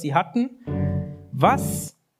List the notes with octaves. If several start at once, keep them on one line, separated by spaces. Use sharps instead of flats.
F#1 F#2 D3
G#1 F#2 D3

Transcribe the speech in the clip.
sie hatten, was